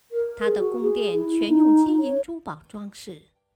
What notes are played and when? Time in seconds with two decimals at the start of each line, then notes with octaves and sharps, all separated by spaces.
0.12 A#4
0.46 G#4
0.59 F#4
0.82 G#4
1.14 E4
1.48 D#4
2.00 C#5